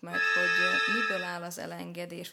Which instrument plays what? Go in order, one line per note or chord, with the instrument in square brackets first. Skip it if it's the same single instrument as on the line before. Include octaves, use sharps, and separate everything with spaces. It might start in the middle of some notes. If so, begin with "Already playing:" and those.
[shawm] A4 [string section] D#6 E6 A#6 [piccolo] G#6